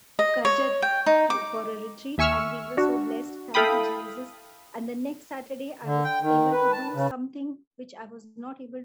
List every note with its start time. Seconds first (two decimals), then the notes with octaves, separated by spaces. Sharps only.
0.19 D#5
0.45 C#5
0.82 G5
1.06 D#4
1.30 D6
2.18 D#2 E5 G#5 C#6 E6 F6
2.77 D4 F#4
3.54 E4 A4 F5 G5 B5 D#6
5.84 D3
6.04 G5
6.22 D#3
6.52 B4
6.72 A5
6.94 C#3